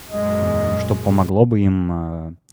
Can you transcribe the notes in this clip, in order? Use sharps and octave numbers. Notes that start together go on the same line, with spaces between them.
F#2 A#2 G#3 D#5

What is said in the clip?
э, что помогло бы им э,